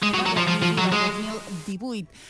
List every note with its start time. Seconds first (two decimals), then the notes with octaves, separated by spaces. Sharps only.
0.03 G#3
0.14 F#3
0.26 F#3
0.37 F3
0.48 F3
0.62 F3
0.78 F#3
0.92 G#3